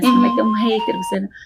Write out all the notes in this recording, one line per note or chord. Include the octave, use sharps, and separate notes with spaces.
C6
G5
A#5